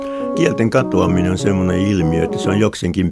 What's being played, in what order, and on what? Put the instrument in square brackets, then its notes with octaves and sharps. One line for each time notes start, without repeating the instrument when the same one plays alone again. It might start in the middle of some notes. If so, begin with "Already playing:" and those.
Already playing: [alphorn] C#4
[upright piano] B3
G#3
[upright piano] F#3 [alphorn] D#4
[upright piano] D#3
C#3
D#3
[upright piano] C#3 [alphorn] C#4
[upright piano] D#3 [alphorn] B3
[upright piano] G#3
[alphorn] F#3 [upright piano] G#3
[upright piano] D#3